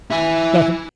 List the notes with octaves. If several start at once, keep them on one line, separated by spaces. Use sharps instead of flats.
E4 G#5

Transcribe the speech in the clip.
Nothing.